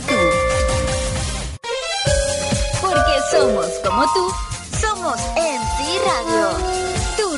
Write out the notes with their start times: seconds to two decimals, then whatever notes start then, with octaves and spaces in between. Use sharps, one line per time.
0.08 C5 D5 C#6 C7
2.05 C#5 D5
2.91 D5 D#5 F5 D6 F#6
3.31 G4 A4 B4 C5 D#5
3.49 E5
3.90 A#5 C6 D#6
4.88 A#3
5.44 A5
5.86 C5
6.23 E4
6.52 F#4
6.93 A4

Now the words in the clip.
tú. Porque somos como tú, somos MC Radio. Tu